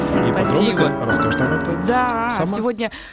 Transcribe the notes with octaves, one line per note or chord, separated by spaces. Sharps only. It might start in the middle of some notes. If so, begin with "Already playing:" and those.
Already playing: C#2 C#3 E3 B3 D4
C#2 C#3 E3 B3 D4
C#3 G3 C#4 E4 E6
C#3 G3 C#4 E4 G6
E2 D3 A#3 C#4 F#6
E6
G6
E2 D3 A#3 C#4 F#6
F#6